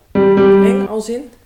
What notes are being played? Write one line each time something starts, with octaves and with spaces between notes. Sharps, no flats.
G3
G3